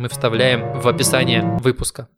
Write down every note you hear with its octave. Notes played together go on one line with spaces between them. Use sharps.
C#3
G1
A#2
C#6
E3
G2
F3
A2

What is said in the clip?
мы вставляем в описание выпуска.